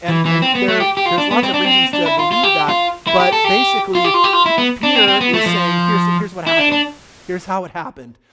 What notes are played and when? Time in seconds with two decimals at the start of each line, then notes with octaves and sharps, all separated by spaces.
0.08 E3
0.26 E3
0.42 C4
0.55 B3
0.68 A3
0.80 G4
0.97 G4
1.06 F4
1.18 D4
1.31 B3
1.43 C4
1.54 D4
1.65 C4
1.93 D4
2.06 E4
2.19 F4
2.32 F4
2.43 G4
2.69 F4
3.07 E4
3.20 G4
3.32 A4
3.44 G4
3.95 F4
4.05 G4
4.14 F4
4.24 G4
4.33 F4
4.46 E4
4.58 B3
4.83 D4
4.95 C4
5.08 C4
5.21 B3
5.33 A3
5.46 F3
6.47 E4
6.59 D4
6.72 D4